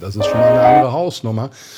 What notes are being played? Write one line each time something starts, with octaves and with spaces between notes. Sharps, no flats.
C4 D#4 G#4 D5
D#5
D#5
F#5